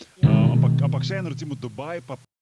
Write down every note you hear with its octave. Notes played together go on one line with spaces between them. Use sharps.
B2 D#3 G#3